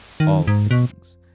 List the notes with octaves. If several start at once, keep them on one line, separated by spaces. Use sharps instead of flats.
D#3
G#2
B2